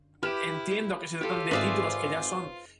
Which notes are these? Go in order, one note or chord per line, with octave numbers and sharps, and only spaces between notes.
E4 G4 B4 F6 E7
F4 G4 A4
G#1 G#4 B4 C5 D5 E5 F5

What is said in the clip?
entiendo que se tratan de títulos que ya son,